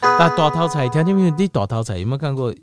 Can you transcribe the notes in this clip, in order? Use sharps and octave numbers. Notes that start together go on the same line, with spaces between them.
B3 G#4 B4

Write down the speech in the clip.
但大头菜，听见没有？你大头菜有没有看过？